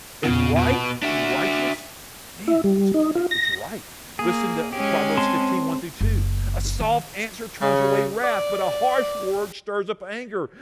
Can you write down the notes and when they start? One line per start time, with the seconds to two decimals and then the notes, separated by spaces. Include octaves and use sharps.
0.24 E2 A#2 C#3 B3
0.57 B2
1.02 D4 F#4 E5
2.48 E4
2.64 G3
2.94 D#4
3.15 F4
3.31 A#6
4.19 A#3 G#4
4.73 G#3 C#4 G4 G#4
5.17 C4 A5 C6
6.01 F#1
6.80 D#3
7.62 C#3
8.23 D5